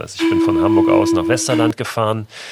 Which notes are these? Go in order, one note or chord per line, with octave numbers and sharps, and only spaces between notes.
E4
D#4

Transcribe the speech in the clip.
Also ich bin von Hamburg aus nach Westerland gefahren